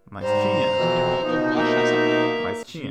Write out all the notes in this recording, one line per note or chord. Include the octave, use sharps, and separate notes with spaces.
G#2 G3 C5 A#5
F2 B2 E3
B2 F3 D#4
A#3 E5